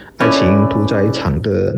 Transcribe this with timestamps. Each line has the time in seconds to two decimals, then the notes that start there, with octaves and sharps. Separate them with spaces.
0.20 A3 C#4 E4 B4 D5